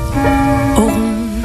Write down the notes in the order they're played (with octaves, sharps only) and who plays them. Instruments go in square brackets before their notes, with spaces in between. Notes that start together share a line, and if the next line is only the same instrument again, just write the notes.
[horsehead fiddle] C#4 D5